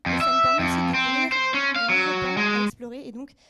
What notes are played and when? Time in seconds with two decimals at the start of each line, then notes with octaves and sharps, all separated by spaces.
0.06 F2
0.21 E5
0.59 F2
0.94 C4
1.32 C5
1.54 C#4
1.76 F5
1.90 F#3
2.37 G#3